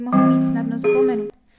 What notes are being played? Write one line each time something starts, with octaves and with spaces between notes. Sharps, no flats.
E3 G3 C4
G#4